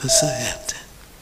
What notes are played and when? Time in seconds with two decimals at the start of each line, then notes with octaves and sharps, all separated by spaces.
0.08 E5
0.14 D#5
0.20 G5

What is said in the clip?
was er hörte,